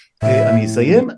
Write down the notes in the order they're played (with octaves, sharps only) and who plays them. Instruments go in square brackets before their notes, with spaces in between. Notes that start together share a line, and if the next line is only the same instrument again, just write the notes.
[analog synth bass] A2 [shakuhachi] E5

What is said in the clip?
אני אסיים.